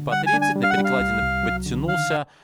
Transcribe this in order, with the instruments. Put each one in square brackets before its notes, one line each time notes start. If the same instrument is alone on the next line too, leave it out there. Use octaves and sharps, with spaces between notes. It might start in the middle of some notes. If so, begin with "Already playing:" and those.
Already playing: [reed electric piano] D3
[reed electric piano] G3 [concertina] F#5
[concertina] G#5
[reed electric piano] D4
[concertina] G#5
[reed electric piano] G3
[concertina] F5
F#5
[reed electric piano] G3
[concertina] F5
[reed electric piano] C2
C2
F#3
D3
[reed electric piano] D#3 [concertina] F5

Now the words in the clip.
по 30, на перекладине подтянулся